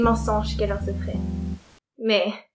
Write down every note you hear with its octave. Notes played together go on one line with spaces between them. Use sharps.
C2 D#3 A3 C#4
E2 F#3 B3
D#2 F3 G3 B3